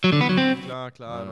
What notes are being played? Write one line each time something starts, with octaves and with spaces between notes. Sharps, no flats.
F#3
D3
B3
F#3
C4